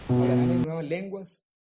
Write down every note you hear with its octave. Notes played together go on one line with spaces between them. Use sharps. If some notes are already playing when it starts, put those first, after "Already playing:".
B2